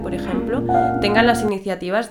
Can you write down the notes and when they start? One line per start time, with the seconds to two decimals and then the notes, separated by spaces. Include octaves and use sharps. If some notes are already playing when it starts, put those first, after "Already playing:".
Already playing: C#2
0.12 D4
0.33 A#3
0.54 A#2
0.69 F#5
0.74 D4 F5
0.95 D4
1.16 A#3